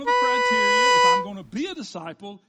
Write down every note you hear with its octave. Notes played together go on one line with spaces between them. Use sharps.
B4